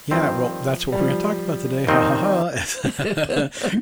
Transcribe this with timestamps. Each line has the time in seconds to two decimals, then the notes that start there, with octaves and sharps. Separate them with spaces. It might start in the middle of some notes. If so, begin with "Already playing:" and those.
0.11 G2 D#3 F3 C4
0.92 G3
0.99 F3
1.87 D#2 D#3 C4 D#4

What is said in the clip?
Yeah, well, that's what we're going to talk about today. Ha ha ha.